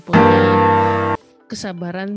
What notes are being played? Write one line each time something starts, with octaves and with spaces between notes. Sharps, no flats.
G2 E3 A#3 E4 G4